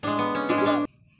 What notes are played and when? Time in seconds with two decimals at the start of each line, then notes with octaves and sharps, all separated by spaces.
0.03 A2 G#3 D4
0.19 B3
0.35 C#4
0.49 A2 G#3 D4
0.58 C#4
0.66 D4